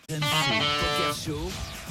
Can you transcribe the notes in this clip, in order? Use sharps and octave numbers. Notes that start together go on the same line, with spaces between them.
D4
D#3
C#4
A3
D3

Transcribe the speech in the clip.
RMC Poker Show.